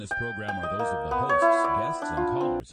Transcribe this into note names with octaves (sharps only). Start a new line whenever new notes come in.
G5
G5
D#5
A#3
B3
C#5
E4
D5
D4
F4
C4